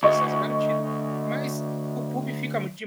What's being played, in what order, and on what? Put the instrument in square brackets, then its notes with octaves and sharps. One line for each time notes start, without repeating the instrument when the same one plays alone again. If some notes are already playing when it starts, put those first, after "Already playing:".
[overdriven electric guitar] D2 [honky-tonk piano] D#5 C#6